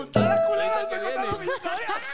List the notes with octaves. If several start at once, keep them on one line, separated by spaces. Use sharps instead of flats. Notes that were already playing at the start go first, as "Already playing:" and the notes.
E5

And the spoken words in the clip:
¡Apunta la culera! ¡Estoy que contando mi historia!